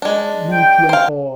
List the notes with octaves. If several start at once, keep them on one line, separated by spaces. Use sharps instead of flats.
G#3 D4
G5
C5 F5